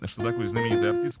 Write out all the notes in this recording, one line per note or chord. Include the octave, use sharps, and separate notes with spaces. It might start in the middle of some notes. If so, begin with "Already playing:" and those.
F4
A#4
F4